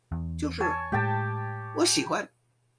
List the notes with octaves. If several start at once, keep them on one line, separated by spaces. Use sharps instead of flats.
E2
C#5 G#5 A5
A2 G#3 G4 G5 A5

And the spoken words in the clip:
就是我喜欢，